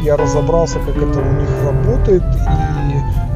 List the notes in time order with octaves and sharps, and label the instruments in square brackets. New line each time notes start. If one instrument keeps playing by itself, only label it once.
[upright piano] C#4 B4
[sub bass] A#1 [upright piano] D3
[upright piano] D#1 [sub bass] G2
[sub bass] C3
A1
[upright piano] D#2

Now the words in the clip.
я разобрался, как это у них работает. И